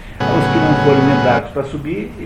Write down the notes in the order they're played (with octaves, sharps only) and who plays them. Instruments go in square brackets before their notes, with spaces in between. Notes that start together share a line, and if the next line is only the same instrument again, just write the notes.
[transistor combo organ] A2 C#3 F#3 B3 G#4 F#5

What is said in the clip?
os que não forem lembrados para subir